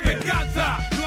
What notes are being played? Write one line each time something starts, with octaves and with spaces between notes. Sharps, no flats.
D3 D#3